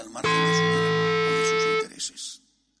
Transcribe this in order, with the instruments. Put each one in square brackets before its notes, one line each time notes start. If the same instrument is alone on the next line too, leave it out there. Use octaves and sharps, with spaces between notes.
[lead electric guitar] A4 C6